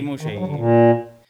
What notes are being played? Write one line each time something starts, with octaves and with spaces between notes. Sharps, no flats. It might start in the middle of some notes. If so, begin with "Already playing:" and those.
D#3
G#2
F#3
D3
A#2